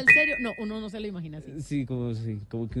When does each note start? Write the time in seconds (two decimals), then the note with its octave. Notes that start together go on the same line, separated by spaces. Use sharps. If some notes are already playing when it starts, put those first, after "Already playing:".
0.08 A#6 B6 D#7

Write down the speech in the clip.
el serio. No, uno no se lo imagina así. Sí, como, sí, como que